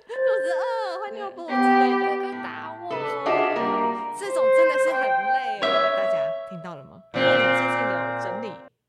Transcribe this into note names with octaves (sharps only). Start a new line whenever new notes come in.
C5 A6
B3 G4
A2
A4 B4
D4 F4 F#4 G#4 D#5 E5
G3 A#3 A#4 A#5
C5
G5
C#5 E5
A#2 C4